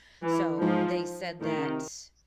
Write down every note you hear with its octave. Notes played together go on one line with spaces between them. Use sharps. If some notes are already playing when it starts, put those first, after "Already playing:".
E3
G#2 F3
A2 D#3
C#3
C3